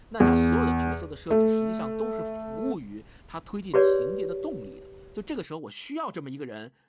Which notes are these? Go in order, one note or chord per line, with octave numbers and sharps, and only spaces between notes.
E2
A3
G4 G#4 B4 C#5 D5